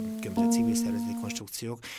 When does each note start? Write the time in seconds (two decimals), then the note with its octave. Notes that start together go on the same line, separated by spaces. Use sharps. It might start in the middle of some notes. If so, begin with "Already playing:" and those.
Already playing: A3
0.37 A#3